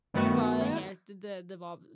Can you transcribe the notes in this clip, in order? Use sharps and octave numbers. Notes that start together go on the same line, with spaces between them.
G2 D#3 A3 B3 F#4